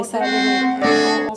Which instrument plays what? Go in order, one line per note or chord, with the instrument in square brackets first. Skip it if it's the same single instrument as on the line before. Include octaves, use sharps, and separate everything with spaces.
[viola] C4 [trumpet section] F#4 C5 [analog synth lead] F#5
[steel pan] A3 D5 [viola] D4 [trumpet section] F#4 G#4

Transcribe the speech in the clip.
eserleri da, evet, o, o bölümde